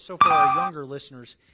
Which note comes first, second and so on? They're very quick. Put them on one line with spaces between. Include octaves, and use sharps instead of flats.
D6 D#6 G5